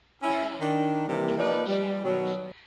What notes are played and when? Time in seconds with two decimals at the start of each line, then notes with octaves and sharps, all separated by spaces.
0.21 C#4 E4
0.59 D#3 D4
1.07 C3 E3 G3 A#3
1.37 F3 A#3 D#4 B4 D5
1.66 G3
2.03 B2 D#3 F#3